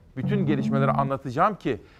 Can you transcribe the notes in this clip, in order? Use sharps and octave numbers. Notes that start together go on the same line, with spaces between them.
C#3 F#3
G3
C#3 G#3
A3
C#3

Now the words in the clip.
bütün gelişmeleri anlatacağım ki